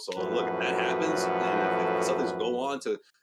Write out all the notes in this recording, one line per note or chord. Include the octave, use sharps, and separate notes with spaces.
F#2 A2 F3 F#4 A4 B4